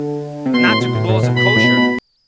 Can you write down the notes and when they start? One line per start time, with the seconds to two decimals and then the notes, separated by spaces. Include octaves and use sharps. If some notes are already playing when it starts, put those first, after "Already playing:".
Already playing: D3
0.46 C3
0.54 B2 C6
0.67 A2
0.81 B2
0.95 A2
1.09 A2
1.23 B2
1.36 B2 B5
1.56 A2
1.64 B2
1.77 B2